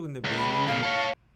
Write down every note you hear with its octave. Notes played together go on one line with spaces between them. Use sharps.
C#2
B5
B5
F2 A#2 F5
A4 C#5